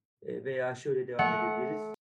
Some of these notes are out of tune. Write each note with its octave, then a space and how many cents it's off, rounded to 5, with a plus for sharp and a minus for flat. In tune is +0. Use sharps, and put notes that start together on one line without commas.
A3 -30 F#5 +0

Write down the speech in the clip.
Ee, veya şöyle devam edebiliriz.